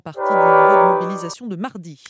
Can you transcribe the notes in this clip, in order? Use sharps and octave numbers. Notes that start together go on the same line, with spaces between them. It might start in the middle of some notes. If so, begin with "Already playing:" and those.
D#4 G4 A#4 B4 C#5 D5